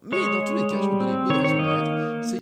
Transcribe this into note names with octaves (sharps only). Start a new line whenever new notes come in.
G#3 C#5
G#3
G3
C4
D#3 C#5
C#5
A#3 D#5